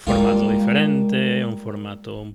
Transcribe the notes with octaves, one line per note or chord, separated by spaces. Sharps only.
G3 G#3 A#3 F4